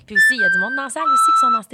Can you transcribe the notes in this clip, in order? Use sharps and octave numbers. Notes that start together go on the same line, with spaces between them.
A6
G6
D6
E6